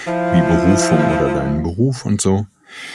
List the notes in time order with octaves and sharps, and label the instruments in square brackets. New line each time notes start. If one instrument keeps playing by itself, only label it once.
[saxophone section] F3 E4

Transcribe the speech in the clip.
wie Berufung oder deinen Beruf und so,